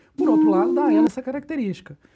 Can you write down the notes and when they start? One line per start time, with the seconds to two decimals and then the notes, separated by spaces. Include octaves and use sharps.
0.18 C#4
0.22 D#4
0.53 F4
0.84 D#4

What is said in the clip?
por outro lado, dá a ela essa característica.